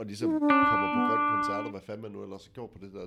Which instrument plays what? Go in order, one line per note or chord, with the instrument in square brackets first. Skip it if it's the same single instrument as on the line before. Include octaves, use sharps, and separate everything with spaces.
[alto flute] E4
D#4
D4
[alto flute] C#4 [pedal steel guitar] D4
[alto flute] B3